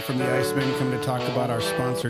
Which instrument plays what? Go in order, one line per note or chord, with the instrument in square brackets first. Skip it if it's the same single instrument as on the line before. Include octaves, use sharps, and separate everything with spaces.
[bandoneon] D3 [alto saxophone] F#3
[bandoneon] B2
C#3
E3
[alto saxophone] G3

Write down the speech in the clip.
from the ICEMEN coming to talk about our sponsor,